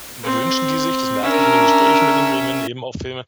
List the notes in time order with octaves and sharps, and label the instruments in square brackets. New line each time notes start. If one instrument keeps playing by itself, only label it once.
[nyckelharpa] C4
[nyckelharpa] C#4 E5 [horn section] D4 A#4